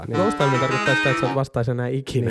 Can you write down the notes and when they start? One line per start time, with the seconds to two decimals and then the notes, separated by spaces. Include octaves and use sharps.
0.13 D3
0.39 G3
0.54 E3
0.70 G#3
0.86 D#4
1.06 E3
1.22 F#2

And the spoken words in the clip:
Niin. Niin. Ghostaaminen tarkoittaa sitä, että sä et vastaisi enää ikinä.